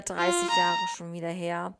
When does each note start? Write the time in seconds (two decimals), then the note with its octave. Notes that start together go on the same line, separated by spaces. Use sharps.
0.18 F4
0.50 A#5